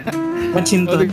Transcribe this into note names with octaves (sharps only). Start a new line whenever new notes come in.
E4
F4
E4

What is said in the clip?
Washington.